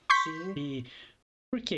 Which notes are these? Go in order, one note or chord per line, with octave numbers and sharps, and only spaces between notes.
C6 C#6 G6 B6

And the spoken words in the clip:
Sim. E por quê?